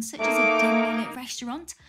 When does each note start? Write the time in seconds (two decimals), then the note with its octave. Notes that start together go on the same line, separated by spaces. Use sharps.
0.19 A3 A#3 D#4 D6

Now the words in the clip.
such as a dimly lit restaurant,